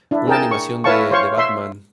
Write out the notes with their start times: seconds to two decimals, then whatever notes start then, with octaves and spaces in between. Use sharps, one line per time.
0.11 D4 E4
0.28 G#4 A#4 G5 A5
0.51 C#6
0.84 E4 B4 C#5 F5 A5 C#6
1.11 C5 C#5 F5 C6 C#6
1.38 E5 C6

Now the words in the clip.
Una animación de, de Batman.